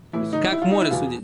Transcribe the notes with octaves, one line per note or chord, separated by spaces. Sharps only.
A2 E3 E4
D#4
E4
F4
D#4
E4
E2 B2 F4